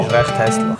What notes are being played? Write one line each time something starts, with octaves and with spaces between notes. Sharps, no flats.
D3
G3
A3